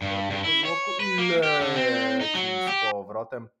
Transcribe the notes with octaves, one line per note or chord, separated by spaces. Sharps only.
G2
G2
E4
C#5
B4
A#3
G4
D3
C4
D#4
F#3
G4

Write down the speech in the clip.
się od tego złoku i leci z powrotem.